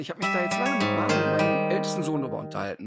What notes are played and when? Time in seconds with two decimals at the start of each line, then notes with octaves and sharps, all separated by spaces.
0.22 G3 E5
0.51 G3
0.66 C#5
0.80 G#2
1.09 D#3 C5
1.39 G3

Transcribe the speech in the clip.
Ich habe mich da jetzt lange mit Marvin, meinem ältesten Sohn, darüber unterhalten.